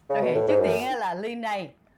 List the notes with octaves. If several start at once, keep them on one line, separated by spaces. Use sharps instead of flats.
C#3
B2
A2
G#2
F#2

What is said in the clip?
Ok trước tiên là ly này.